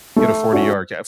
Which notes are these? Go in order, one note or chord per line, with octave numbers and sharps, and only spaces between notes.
A3
C#4 F#4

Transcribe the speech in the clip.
get a 40 yard catch.